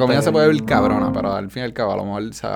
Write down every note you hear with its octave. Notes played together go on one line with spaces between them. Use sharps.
A2
C#2 A#3 C4
G#1